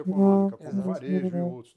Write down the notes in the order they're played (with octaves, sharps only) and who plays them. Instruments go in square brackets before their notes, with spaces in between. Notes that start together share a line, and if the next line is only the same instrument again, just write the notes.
[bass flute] F#3
G3
G3
F#3
F#3
F#3
F3